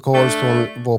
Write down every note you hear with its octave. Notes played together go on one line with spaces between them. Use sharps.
A3 D4